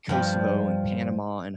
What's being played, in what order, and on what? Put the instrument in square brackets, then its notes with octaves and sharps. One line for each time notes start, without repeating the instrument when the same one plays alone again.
[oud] G2 F3